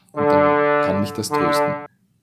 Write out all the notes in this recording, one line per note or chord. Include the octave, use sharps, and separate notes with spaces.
D3
D3